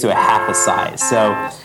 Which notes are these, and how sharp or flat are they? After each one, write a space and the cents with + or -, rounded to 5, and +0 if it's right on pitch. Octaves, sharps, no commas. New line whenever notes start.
F4 +0 A4 +0 C#5 -40
C4 +25 A5 +0